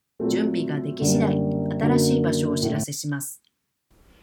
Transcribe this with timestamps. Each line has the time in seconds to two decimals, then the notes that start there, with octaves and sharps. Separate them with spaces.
0.19 A#2 F#3 A3 C4
1.00 F#2 D3 G3 A#3
1.81 F#2 D3 F#3 A#3
2.63 A2 A3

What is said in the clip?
準備ができ次第新しい場所をお知らせします。